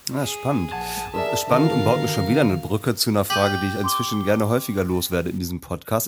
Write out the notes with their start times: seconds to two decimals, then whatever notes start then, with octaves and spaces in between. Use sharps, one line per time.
0.19 G#4
0.72 A#1 F#5 A5 G#6
1.14 G#4 A#4 D5 E5
1.47 D3 D#3 F#4 A#4 F5
3.30 G4 G6 D#7 F#7
3.84 C6 D6 G7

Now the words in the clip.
Ja, spannend. Spannend und baut mir schon wieder eine Brücke zu einer Frage, die ich inzwischen gerne häufiger loswerde in diesem Podcast.